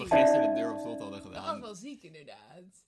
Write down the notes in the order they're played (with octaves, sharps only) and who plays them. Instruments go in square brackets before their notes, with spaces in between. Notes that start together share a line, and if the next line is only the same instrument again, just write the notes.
[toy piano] C#4 D#4 D5 E5 A5